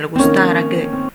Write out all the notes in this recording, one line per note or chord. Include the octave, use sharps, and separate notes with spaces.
C4
D#3 A#3 C#4
C4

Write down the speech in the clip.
le gustara, que